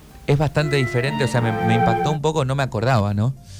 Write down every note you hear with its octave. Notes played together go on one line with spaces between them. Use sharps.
F4 E5
A3 D4 A#5
F3 A4 G5